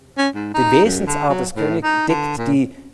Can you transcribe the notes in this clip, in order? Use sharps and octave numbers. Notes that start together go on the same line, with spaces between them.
C#4
G#2
D#4
F#2
D3
F#3
A2
D#4
D3
A#2